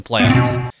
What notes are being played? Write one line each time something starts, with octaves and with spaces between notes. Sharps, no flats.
B3
A#2
C4
B2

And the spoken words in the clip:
playoffs.